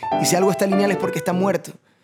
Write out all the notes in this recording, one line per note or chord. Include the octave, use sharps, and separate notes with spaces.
A5
D3 G3 B3 D4 E5 G5
E5 G5
D3 G3 B3 D4 D5 F5
A4
B4
C3 E3 A3